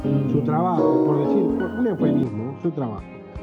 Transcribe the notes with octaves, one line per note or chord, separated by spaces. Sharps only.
C#3 G#3 C4 D4 G4
B2 A#3
D#4 E4 F#4 A#4 B4 C#5
A#3 C#4 G#4 A4
F#6
F3 G#3 B3 D4 E4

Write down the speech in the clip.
su trabajo, por decir, por un eufemismo, su trabajo.